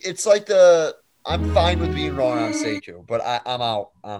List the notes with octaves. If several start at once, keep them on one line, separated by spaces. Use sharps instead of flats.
E2 G#3 D#4
F#4
D4 D#4 C7 C#7